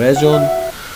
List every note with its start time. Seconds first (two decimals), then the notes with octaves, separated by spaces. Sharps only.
0.16 F#5
0.24 F#4
0.33 E5